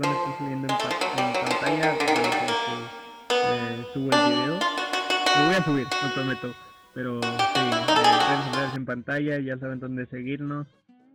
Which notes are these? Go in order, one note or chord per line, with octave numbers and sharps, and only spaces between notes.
F3
G#3
A3
F3
F#3
G3
F#3
E3
F3
E3
D#3
D3
D#3
E3
F#3
G3
A#3
B3
D4
F4
F#4
F#4
F#4
F#4
F#4
F#4
G4
F#4
E4
D#4
A4
G#4
G4
F#4
F4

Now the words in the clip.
van a estar saliendo en, en pantalla. Bueno, si es que eh, subo el video. Lo voy a subir, lo prometo. Pero sí, eh, redes sociales en pantalla, ya saben dónde seguirnos.